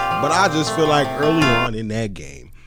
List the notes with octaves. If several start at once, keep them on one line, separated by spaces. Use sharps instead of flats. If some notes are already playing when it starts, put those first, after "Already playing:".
Already playing: A#2 C4 F4 G4
F3
A#2
C4
A3
C3
C3
A3
A3 F4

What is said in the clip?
But I just feel like early on in that game,